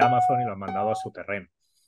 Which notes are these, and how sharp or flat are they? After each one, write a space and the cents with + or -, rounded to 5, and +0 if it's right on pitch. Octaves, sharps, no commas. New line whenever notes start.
F#5 -15
F#5 +40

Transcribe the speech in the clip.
Amazon y lo han mandado a su terreno.